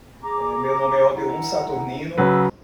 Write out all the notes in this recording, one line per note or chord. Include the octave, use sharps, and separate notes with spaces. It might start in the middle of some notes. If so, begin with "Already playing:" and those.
G#4 A#5 D6
E4 F#5 A#5
C#3 F#3 B4 E6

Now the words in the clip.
É, meu nome é Odeon Saturnino,